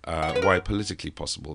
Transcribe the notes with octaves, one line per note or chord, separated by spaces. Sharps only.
F#5
C#5
B4
A#4